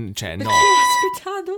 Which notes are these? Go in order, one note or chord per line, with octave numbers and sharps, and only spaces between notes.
B5 B6